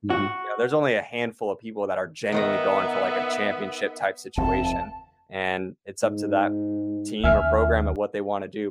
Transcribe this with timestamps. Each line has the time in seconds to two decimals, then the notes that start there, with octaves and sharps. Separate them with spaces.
0.10 F#4
2.32 D#3 B3 C5 E5 A#5
4.37 F1 D#2 C4 A5
6.03 G#2
7.24 D#2 C#4 E5 G#5 F6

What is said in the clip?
Mm-hmm. You know, there's only a handful of people that are genuinely going for like a championship type situation, and it's up to that team or program and what they want to do.